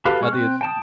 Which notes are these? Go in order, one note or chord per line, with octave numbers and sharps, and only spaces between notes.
F#4 G4 A4 B4 F5
G#3 C#6 F6
C4 G5 F#6
G5 A5 D#6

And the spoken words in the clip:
Ja, det är,